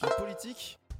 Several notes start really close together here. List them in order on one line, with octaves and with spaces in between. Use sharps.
A#4 C5 E5